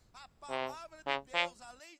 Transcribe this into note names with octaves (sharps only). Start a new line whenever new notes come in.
C3
C#3
F3